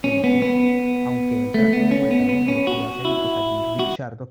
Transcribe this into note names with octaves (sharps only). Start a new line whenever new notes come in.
C#4
B3
B3
A3
B3
C#4
B3
B3
C#4
F#4
E4
F#4